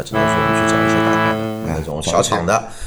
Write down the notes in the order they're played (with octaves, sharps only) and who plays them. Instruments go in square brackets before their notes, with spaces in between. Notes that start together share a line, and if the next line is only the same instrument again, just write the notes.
[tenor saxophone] A2 [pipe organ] E3 E4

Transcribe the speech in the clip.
只能说你去找一些大牌的，那种小厂的，